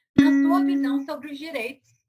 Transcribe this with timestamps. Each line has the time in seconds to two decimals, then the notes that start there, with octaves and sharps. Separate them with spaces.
0.18 C#4